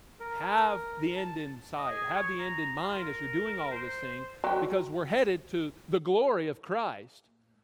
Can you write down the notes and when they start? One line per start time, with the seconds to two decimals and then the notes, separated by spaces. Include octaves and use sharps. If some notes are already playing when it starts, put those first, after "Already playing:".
0.20 A#4
1.16 A5
1.78 D#5
1.90 G#4
2.15 C#5
2.39 A#5
2.79 F4
2.98 A#4
3.71 C5
4.44 F#3 G5